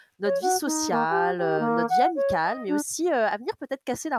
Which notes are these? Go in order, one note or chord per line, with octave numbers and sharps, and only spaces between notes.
C#5
F#4
D#4
A#3
G4
G4
A#3
F#5
C#5
D#5
D4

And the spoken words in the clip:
notre vie sociale, euh, notre vie amicale, mais aussi euh, à venir peut-être casser la